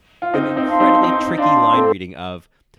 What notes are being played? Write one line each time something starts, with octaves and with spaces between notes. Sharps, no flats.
F4
C4 D#4 C5
C4 D#4
F5 A5 C6
C4 D#4
C4 D#4 C5
D4 F5 A5 C6
C4 A4